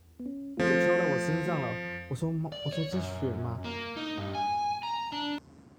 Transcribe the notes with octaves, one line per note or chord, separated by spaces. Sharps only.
F3 C4 F4 A4
D5
C#5
F#2
A#3
D#4
G2
G#5
A#5
D4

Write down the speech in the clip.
就飘在我身上了。我说妈，我说这雪吗？